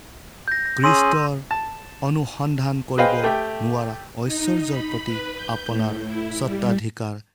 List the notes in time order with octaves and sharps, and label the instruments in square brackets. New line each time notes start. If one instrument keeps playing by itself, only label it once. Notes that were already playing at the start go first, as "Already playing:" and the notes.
[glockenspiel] G6 A#6
A#6
[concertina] C#4 G#4 [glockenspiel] C6 E6 D#7
[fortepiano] A5
G#4 B4 C5 D#5 F5 G5
A3 G4 G5
[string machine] D#4
B5
B4
G6
A2
E4
G3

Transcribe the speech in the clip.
কৃষ্টৰ অনুসন্ধান কৰিব নোৱাৰা ঐশ্বৰ্যৰ প্ৰতি আপোনাৰ স্বত্বাধিকাৰ